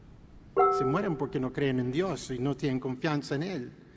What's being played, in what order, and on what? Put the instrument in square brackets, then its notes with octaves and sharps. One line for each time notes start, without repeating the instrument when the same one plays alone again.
[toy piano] G4 B4 F#5 E6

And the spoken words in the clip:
Se mueren porque no creen en Dios y no tienen confianza en Él.